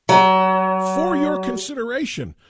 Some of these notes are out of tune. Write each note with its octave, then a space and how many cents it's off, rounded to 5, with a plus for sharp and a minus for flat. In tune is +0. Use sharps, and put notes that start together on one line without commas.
F#3 +30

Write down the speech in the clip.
For your consideration,